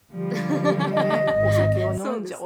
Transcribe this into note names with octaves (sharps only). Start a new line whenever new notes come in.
D3 F3 G3
D#5
G#1